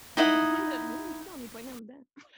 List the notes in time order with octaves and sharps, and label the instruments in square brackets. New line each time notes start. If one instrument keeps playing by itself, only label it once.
[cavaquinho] D#4 E4 D#5 F#5